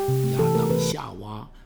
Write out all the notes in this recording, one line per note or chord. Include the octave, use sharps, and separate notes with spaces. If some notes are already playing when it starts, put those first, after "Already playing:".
Already playing: G4
C3
A3
E3 A4
A3 A#4
E3 B4